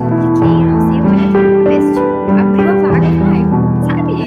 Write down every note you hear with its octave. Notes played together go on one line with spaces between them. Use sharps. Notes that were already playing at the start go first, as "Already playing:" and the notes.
Already playing: E2 B2 A3
E4
E2
A3
G3
G4
D4
B4
G3
G4
E2
G3
B2
D4